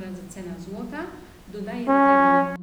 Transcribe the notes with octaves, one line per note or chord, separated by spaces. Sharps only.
C#4